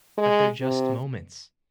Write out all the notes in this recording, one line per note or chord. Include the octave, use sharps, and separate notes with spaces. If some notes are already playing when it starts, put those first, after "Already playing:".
G#3
C3